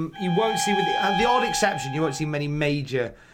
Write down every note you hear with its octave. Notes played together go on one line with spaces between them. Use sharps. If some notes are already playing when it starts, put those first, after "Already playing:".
G5 G#5